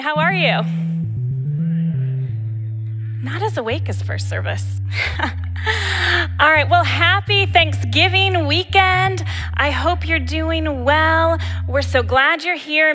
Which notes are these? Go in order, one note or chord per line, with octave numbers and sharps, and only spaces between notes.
E3
F3
E3
A2
B2
C3
D3
E3
C3
A2
G2
E2
F2
G2
A2
G2
F2
G2
F2
B2
A2
G2
F2
E2
E2
F2